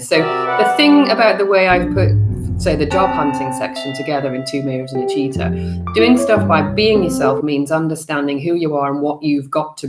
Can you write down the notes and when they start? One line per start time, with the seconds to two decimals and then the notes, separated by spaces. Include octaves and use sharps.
0.15 C3 F#4 A#4 D5 E5
0.46 B4 F#5
0.80 G3 C4 D5
1.70 B1 F3 G3 D4
1.96 G#2
2.27 F1 F#2 B2
2.42 F1 F2
2.91 C4 C#4 C5 A5
3.76 E5
4.95 G4
5.36 F2
5.87 D6
5.99 E4
6.19 C#5
6.37 G2
6.67 C2
6.96 C4
7.24 A4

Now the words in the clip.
So the thing about the way I've put, say, the job hunting section together in Two Mirrors and a Cheetah, doing stuff by being yourself means understanding who you are and what you've got to